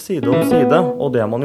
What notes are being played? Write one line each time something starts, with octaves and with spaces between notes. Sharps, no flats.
C#4
E3
C#4
B3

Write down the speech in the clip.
side om side, og det man